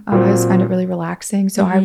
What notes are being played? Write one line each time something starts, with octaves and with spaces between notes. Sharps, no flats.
A#2 F#3 C4